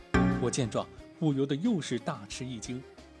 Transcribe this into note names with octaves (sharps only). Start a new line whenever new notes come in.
B1 C#4 G4 A6